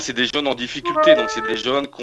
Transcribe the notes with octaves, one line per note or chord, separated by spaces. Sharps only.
F4
D#4
D#5
A4